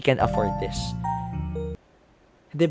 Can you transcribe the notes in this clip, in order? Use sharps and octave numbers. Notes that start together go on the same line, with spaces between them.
G1 F2 C3 D#3 G3 D5 F5
F5 A5
C2 A#2 F3
G5 A#5
D#2 D3 F3
A#4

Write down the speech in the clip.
can afford this. 'Di